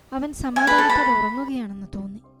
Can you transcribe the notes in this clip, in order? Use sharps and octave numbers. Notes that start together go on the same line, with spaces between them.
G#5
B4
A4
B5